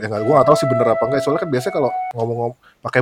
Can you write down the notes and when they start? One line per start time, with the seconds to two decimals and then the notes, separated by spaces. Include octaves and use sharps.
0.15 E5
1.57 F#5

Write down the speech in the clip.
Ya nggak gue nggak tahu sih bener apa enggak soalnya kan biasanya kalau ngomong-ngomong pakai